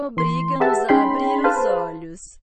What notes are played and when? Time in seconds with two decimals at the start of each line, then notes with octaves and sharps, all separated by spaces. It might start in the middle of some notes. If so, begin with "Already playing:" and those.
0.17 E3 C6
0.60 G4 G#4 B4 E5 F#5 A5
0.89 C#4 D#4 G#4 G5 B5 C6
1.44 G#4 B4 C5 F5 A5